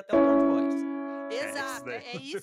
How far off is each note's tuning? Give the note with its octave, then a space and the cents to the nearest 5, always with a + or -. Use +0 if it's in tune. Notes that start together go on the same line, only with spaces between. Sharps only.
C#4 +10 E4 +0